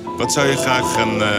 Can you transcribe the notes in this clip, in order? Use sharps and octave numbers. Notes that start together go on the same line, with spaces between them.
E2 B5
E2 A5
G3 B4
D3 E5
E2 A5
B5
A5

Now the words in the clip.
wat zou je graag aan